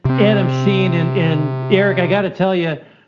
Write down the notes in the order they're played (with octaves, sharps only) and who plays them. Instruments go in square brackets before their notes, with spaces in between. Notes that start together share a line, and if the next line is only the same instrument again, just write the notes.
[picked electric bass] C3 C4